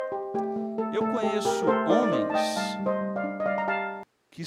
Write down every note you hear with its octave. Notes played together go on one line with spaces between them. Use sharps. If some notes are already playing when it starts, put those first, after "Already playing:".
Already playing: C5 D#5
G4
A3 G4
A3
A3 A4
A3 A4
G4 A4
G4 A#4
A#4
A3 A4 C5
D#4 A#4 D5
D5
D#4 C5 D#5
A5
A3 D#5 G5
G3 F5 A5
G3
C5 D#5
G3
D5 F5
D4
D#5
G3 D5 F5
A#5
G4 F5 A5